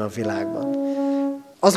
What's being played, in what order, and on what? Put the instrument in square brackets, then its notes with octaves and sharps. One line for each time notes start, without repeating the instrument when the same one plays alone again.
[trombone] E4
C#4
C#4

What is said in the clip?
a világban. Azt